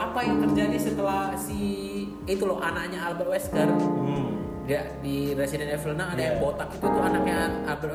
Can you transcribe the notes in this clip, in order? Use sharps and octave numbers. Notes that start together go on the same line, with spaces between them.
D2 D3 G#3 D#4
D3 F3 G#3
C3 G3 A#3 D#4 G#4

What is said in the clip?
apa yang terjadi setelah si itu loh anaknya Albert Wesker Hmm. dia di Resident Evil 6 ada Iya. yang botak itu tuh anaknya Albert